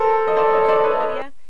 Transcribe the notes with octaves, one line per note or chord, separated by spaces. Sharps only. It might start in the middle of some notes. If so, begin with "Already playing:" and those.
Already playing: A4 A#4 C5
D#5
C5 D5
C#5 D#5
C5 D5
B4 C#5
C#5 D#5